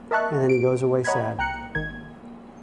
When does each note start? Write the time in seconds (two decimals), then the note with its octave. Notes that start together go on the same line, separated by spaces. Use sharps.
0.11 A#4 D#5 E5 A5 C#6 F#6
0.49 D7
1.04 C#5 D#5 F#5 A#5 B5 G#6
1.38 C2 G5 A#5 F#6 C#7
1.75 G#1 D#3 G#6